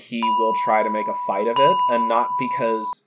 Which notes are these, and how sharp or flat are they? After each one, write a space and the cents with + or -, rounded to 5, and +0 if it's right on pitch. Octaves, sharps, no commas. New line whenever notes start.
B5 +0
B5 +10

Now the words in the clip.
he will try to make a fight of it, and not because